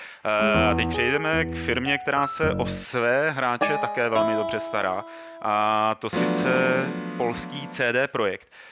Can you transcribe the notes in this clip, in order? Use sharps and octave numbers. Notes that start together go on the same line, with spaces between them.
G#3
E2
G#4
E2
F#5
E6
F#1
G#3 D5 G#5
E4
F3 F#3 A3 B3 D4